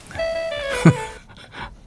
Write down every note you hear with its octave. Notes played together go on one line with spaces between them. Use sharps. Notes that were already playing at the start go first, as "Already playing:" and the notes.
E5
E5
D5
C#5
B4
B4
A4